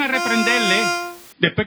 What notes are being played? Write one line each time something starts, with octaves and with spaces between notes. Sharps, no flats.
F4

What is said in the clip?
a reprenderle, después